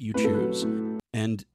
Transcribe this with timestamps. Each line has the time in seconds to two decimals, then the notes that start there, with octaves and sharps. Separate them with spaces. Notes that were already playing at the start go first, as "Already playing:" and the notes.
0.14 A2 B4
0.24 A4
0.34 F#3 B4
0.62 A2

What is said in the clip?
you choose. And